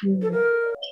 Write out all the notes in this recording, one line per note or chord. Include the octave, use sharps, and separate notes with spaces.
A4
A#4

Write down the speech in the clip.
Hmm.